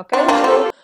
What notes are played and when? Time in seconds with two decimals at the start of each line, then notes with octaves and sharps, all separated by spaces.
0.13 C4 D4
0.24 F4
0.28 A#3 D4 G4
0.44 C4 A4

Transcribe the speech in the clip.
ok? Eu estou